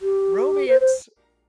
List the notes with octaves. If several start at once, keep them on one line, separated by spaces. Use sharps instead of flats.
G4
C5
C5